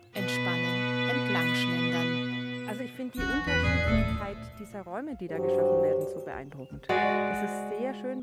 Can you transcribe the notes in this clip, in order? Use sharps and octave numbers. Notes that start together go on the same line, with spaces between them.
B2 B3 B4
E3 F3 C#4 F#4
E2 B4
A2 G#4 D5
D1 A#2 A3 A4
G2 F#3 G4 C5
G#3 F#4 D5